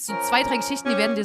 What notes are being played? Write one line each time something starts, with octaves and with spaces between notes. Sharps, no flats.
F3 C#4 A#4
C#4 G4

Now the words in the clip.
es so zwei, drei Geschichten, die werden dir